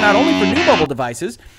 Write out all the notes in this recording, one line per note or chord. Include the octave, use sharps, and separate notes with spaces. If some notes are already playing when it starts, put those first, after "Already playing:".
Already playing: F#2
F2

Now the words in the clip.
not only for new mobile devices,